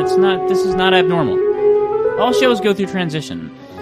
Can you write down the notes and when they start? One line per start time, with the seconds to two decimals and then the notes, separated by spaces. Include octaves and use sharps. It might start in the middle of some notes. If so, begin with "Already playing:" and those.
Already playing: F#4
1.41 G#4
1.58 G#4
1.75 G#4
1.92 A4
2.05 B4
2.17 B4
2.30 G#4
2.43 F#4